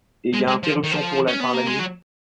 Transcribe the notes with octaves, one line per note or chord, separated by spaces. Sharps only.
G#3
G#3
F3
D#3
F3
C#4
B3
A#3
G#3
F#3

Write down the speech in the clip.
Et il y a interruption pour la, par la nuit.